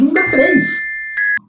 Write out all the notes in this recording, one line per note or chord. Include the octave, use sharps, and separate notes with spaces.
A6 C7
G#6 B6